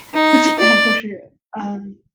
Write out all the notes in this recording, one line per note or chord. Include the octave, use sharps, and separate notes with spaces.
D#4
D5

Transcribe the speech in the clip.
自己带就是嗯